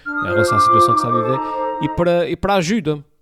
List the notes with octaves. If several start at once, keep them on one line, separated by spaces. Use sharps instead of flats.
D4 F6
D#6
F4 C5 F6
D4 D6
F4 C5
D#4
A4 C5
A5
D#4 A#5
A4 C5
D#4